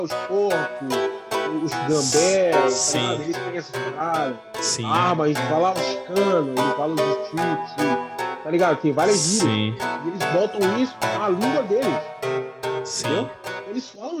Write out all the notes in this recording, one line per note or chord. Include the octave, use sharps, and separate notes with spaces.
F#3 B3 D#4 F#4
F#3 B3 D#4 F#4
A3 E4 G4 B4
A3 E4 G4 B4
E3 B3 F#4
E3 B3 F#4
G3 C4 D#4 F#4
G3 C4 D#4 F#4
C3 F#3 B3 F#4
C3 F#3 B3 F#4
A3 E4 B4
A3 E4 B4
B2 F#3 A3 C4
B2 F#3 A3 C4
G3 C4 E4
G3 C4 E4
A3 D#4 G4 B4
A3 D#4 G4 B4
E3 B3 E4 G4
E3 B3 E4 G4
F#3 A3 C4
F#3 A3 C4
D#3 A3 C4
D#3 A3 C4
F#3 B3 E4 A4
F#3 B3 E4 A4
A2 F#3 A3 E4
A2 F#3 A3 E4
D#3 A3 D#4 F#4
D#3 A3 D#4 F#4
C3 D#3 A3
C3 D#3 A3
F#3 B3 D#4 G4
F#3 B3 D#4 G4